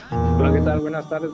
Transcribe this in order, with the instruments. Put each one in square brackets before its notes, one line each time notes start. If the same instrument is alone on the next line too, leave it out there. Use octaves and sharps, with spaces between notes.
[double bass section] E2 [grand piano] A#2
[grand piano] D#4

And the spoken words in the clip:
Hola, ¿qué tal? Buenas tardes.